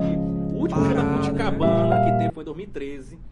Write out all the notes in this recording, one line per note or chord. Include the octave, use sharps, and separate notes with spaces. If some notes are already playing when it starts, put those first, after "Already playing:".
Already playing: C#2 C#3 F3 D#5
G1 F#2 C#3 F#3 A3
A#2 G3 A#3 E5
F5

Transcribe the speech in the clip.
Que... O último show da Parada, Puticabana que teve foi em 2013.